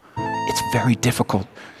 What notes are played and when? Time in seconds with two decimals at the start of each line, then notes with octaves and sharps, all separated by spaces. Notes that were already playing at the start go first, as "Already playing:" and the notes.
0.17 A2 E3 A3 C4 E4 A#5
0.25 A5
0.33 A#5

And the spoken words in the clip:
It's very difficult.